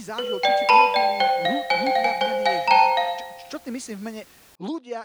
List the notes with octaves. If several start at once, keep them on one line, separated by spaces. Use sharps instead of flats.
B4
D5 G5
B4 A5 B5
D5 G5
C5 G5
F5
C5 G#5
G5
F5
G#5
C5 G#5
F5 G#5
A#5
C5 G5 A5
F5